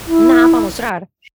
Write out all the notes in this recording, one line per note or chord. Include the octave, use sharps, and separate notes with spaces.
E4